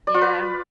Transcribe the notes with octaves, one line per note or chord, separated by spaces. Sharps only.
D5
F4
B4